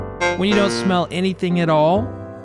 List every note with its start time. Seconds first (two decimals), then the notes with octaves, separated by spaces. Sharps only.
0.20 F3
0.51 A#2